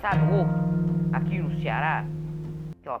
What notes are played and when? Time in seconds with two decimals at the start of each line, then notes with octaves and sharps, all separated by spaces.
0.11 D#3 F3